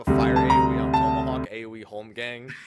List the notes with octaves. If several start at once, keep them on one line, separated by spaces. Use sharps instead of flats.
D2 C3 G3
A5
A#5
A5